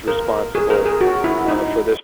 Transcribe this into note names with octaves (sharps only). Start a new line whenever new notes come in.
A#4
G#4
A#4
G#4
F#4
E4
D#4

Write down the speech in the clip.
responsible uh, for this